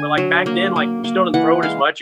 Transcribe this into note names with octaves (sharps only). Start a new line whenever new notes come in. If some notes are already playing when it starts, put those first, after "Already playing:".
Already playing: D3 G#5
F#3
A#3
A#3
A#3
E3 F#5
G#3 F5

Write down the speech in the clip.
But like back then, like we still didn't throw it as much.